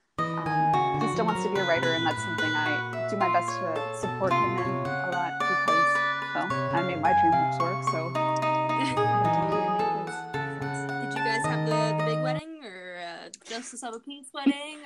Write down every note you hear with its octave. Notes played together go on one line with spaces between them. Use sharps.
E3 D#5
D#3 G#5
C#3 F#4
D3
F#4
F3
A#4
F#3
C#3 B4
C3
B4
A#2
B4
A2
A#2 B4
F#4
E5
F4
C#5
A4
B2 A4
C3
F4
B2
C#5
C3
C#3 F#5
F#5
D5
D5
B4
B4
C3 C#5
C#3
F5
G2
G#5
F#2
C3 F5
C#6
C#6
D#4
D#4
D#4
B2
A#2 G#4
E3 D#4
G3
F#3 G#4
E3 A4
F#5
C#3 A4
C#3 F#5
F#5
A5
D#3 D#5
D#4
D#5